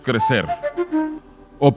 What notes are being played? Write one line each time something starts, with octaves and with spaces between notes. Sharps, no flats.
A5
F5
D5
F4
D#4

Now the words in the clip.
crecer o